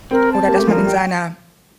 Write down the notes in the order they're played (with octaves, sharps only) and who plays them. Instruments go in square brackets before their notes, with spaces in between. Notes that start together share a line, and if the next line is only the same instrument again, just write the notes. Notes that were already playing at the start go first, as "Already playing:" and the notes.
[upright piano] C4 [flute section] A#4
[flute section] A5
[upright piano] A#3 [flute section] G4
[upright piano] A3
[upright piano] F3 [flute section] A#4
[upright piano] G3
[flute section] G5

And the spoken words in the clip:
oder dass man in seiner